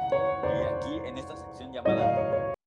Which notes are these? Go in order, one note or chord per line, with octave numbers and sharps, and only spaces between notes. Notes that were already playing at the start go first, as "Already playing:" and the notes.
Already playing: F#5
C#5
C5 D5
C5 D5
A2 F#3 A3 C4 C#5 D#5
D#5 F5
C#5
C#5